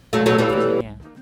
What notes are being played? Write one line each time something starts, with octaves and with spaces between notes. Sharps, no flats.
F#3 A3
F#3 A3
E3 G3